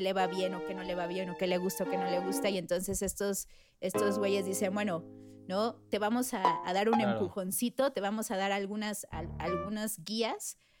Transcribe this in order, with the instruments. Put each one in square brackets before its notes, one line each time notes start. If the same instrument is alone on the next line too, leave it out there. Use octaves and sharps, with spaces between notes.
[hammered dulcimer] D#3 [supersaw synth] A#4
[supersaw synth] A5
[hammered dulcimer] C3 E3 [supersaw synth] C#4 A#4
[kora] G#2 C4
[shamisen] F3 B5
G5 G#5
[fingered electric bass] D1 D2
[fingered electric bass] E2 [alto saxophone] D5